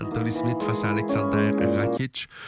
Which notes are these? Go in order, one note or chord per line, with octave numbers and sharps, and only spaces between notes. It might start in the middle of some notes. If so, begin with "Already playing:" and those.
Already playing: E3 D#4 F#4
A#3
E3
G#3
E4
C#4
G#3
A#2
A#3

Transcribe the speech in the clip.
Anthony Smith face à Alexander Rakic,